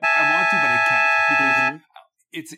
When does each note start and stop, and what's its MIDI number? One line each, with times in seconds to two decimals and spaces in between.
0.03 1.68 76
0.03 1.68 80
0.03 1.68 81